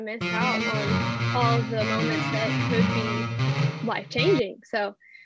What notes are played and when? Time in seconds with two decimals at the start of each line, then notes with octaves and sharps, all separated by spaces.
0.21 F3
0.41 A3
0.60 A#3
0.74 C#3
0.87 F#2
1.00 A#2
1.20 A#2
1.40 C3
1.80 A2
1.99 D#3
2.11 D#3
2.19 C#3
2.32 C#3
2.46 C3
2.59 A#2
2.70 F2
2.79 F#2
2.89 A#2
3.39 C3
3.48 C#3
3.58 D#3
4.18 D#3